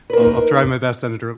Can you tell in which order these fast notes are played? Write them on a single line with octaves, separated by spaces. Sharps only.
B4 A#4 A#3 D#4